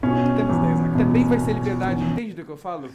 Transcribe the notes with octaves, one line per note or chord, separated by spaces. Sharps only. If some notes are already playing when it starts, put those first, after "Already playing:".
B2 C#4
E2
B2
B2
E2 C#4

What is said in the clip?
Que eu tô com Tam- umas ideias na cabeça. Também vai ser liberdade, entende do que eu falo?